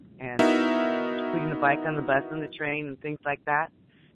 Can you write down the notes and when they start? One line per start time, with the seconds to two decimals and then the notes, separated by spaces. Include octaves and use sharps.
0.39 B3 D#4 E4 F#4 A#4 E5